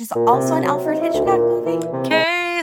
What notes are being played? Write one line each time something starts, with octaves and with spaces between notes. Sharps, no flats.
A#2
C3
F#3
D#4
E4
D2
A#2
E3
C3
G#3